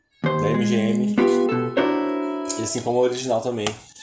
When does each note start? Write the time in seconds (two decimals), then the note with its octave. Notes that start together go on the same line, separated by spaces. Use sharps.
0.24 D#2 C5
0.54 G#3
1.18 B3 F4 G4
1.49 B2 A4
1.77 D4 E4 F#4 A#4 C5 C#5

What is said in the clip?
da MGM, e assim como o original também,